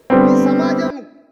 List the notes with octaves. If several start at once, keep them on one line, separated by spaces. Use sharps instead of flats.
D3 G3 B3 C4